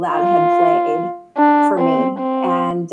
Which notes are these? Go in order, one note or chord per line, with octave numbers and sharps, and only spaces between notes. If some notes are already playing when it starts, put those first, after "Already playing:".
F4
D4
C4
C4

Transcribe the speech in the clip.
that had played for me, and